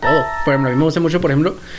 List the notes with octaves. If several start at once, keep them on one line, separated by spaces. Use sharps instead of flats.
E5 A5 A#5